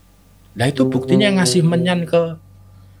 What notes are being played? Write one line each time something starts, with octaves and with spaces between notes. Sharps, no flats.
C3
C3
B2
B2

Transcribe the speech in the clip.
Nah itu buktinya ngasih menyan ke